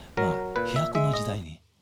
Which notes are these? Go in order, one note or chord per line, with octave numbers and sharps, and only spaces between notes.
F#3 A#4
A#2 B4
E5
G#3 E5
D#5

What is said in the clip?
まあ、飛躍の時代に